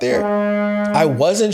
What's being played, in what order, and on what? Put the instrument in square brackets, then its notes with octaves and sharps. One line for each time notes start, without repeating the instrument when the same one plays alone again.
[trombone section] G#3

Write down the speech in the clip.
there. I wasn't